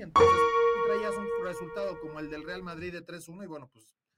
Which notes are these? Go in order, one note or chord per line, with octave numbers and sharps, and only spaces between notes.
A#4 C#6